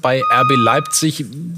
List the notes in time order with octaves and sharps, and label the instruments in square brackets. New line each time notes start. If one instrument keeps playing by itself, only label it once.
[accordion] D#6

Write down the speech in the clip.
Bei RB Leipzig